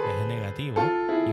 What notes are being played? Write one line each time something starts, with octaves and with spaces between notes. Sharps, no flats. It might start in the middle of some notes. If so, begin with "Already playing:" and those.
Already playing: G#4 A4 B4 C5
F4 A4
E4 G#4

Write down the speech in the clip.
es negativo, y